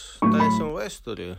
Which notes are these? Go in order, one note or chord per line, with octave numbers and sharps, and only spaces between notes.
A2 F#3 A3 C#6
B5